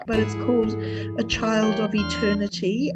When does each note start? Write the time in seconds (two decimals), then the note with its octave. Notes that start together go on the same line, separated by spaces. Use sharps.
0.13 G#2 B2 A3 E4 G#4 A4 F#5
0.63 G#2
1.32 E3 A3 A#3
1.63 G4 C#5 G5
1.98 E2 D4 C6 F6